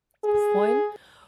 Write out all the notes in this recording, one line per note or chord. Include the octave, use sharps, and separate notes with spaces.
G#4